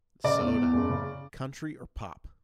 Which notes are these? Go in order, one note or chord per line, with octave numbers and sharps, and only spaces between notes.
C#3 D5
E2
E2
F#1
C#3